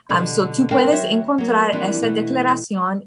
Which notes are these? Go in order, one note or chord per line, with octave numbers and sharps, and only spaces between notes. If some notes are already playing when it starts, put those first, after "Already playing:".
B2 D3 G3
G#3 C4 D4 A#4 F5 G5
F#3 F#4 C5 C#5 E5
F#3 A#3
E3 F3 G3 A#3 C4 D4
B2 E3 A3 B3